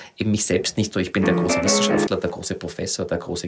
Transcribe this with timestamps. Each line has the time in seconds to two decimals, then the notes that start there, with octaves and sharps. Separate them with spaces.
1.23 A2 D3 F3
1.49 C4 D5 E5
1.64 G#3 B4 C#5 E5
1.89 D3 D#3 G#3 F4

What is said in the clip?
eben mich selbst nicht so, ich bin der große Wissenschaftler, der große Professor, der große